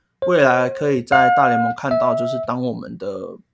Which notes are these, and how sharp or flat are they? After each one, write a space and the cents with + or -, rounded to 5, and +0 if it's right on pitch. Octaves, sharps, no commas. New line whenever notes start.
C5 +40
F5 +40
E5 -20